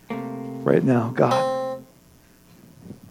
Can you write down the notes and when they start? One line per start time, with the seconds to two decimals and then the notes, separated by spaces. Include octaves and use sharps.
0.10 C3 A3 A#3
1.31 C4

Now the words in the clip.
right now, God.